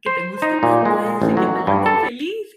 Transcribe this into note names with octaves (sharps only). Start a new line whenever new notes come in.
C5
D#4
A#2
G#3
A1
F#3
G2
A4